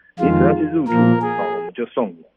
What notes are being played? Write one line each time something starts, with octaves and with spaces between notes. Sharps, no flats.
F2 D#3 G#3 F4
A#2 F3 A#3 A#4
G#4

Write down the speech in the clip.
你只要去入住哦，我们就送